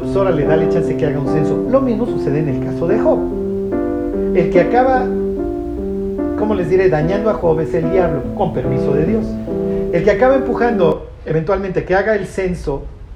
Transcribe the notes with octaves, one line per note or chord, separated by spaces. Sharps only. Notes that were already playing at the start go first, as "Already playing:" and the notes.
C3
E3 G3 D4 G4
C3
E3 G3 D4 G4
C3
F3 C4 F4
C3
F3 C4 F4
G3
B3 D4 F4
G3
B3 D4 F4
G3
D4 F4
G3
D4 F4
B2
B3 E4
B2
B3 E4
A2
E3 G3
A2
E3 G3
G3
D4 G4
G3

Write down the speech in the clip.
pues órale, dale chance que haga un censo. Lo mismo sucede en el caso de Job. El que acaba, ¿cómo les diré?, dañando a Job es el diablo, con permiso de Dios. El que acaba empujando, eventualmente, que haga el censo,